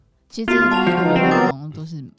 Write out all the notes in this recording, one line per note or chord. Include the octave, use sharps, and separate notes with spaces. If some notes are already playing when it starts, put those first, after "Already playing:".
D#2 B3 F4 F#4
F#4 A5 F6 F7
F3
E3 G#3 D#4
G3 C4 F#4
F#3 B3 A#4 D6 D#6 A6